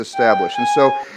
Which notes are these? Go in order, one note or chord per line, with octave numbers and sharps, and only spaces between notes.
G5
G#5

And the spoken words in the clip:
established. And so